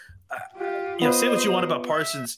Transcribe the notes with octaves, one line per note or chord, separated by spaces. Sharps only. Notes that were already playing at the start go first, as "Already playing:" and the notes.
F4 G4
B3 F4 B4 C5 D#5
E5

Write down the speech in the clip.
Uh, you know, say what you want about Parsons.